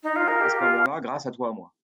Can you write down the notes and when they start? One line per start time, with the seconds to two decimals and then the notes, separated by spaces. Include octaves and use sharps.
0.03 D#4
0.16 F4
0.28 A#4
0.41 G4
0.59 F4